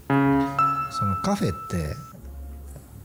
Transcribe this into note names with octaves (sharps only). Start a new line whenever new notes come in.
C#3
E6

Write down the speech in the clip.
そのカフェって